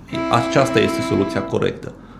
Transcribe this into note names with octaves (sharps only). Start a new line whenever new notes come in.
C4 E4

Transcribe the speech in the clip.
aceasta este soluția corectă?